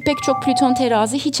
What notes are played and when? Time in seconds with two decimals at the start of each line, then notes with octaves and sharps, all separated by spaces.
0.01 C7
0.12 D6
0.22 G5
0.33 G#5
0.43 F#5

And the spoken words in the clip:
pek çok Plüton terazi hiç